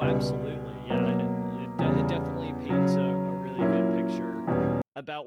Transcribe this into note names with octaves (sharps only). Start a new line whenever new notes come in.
C#2 B2 G3
B2 F#3 A#3
E2 C#3 G3
C#3 F#3 C#4
A#2 F#3 A#3 C#4 E4
E2 B2 G3 C#4